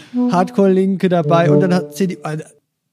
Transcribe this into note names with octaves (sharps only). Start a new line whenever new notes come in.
B3
D3
D3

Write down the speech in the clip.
Hardcore-Linke dabei und dann hat CDU.